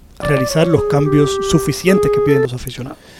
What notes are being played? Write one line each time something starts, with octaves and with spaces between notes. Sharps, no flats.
D5
C#5
G#4
G4
G#4
A4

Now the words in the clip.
realizar los cambios suficientes que piden los aficionados.